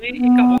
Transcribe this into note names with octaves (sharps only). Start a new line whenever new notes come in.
B3